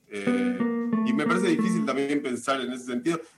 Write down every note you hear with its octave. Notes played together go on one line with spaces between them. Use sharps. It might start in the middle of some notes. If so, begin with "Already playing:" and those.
B3
A#3
A3
A#3
A3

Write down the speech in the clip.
Eh, y me parece difícil también pensar en ese sentido.